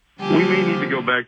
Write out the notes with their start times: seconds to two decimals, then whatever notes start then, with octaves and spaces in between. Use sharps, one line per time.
0.20 D3 F3 G3 A#3 D4 G4 G#5